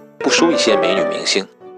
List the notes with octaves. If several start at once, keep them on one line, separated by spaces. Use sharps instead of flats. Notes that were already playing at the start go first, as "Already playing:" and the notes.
A#4
B4
B3 C5
D5
D#4 G4 C#5
E5
D#5
B3 D5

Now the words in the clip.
不输一些美女明星。